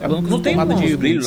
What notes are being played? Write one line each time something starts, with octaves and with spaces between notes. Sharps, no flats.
F#3
F3
F2 C3 G#3
F#3
F3
F#2 F#3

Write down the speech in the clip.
Ela nunca Não tem nada de brilhos luz.